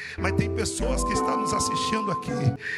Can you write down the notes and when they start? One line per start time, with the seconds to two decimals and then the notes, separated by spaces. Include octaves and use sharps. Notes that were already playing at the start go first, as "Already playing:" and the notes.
0.18 F2 E4 G4
0.79 G#1 G3 B3 D5
0.98 C6
1.14 C4 F#4 A4 F#5
2.28 C#3 A#3 B4 F#5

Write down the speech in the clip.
mas tem pessoas que estão nos assistindo aqui